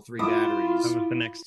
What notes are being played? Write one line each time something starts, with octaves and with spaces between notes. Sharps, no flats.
E4 F4 D6 D#6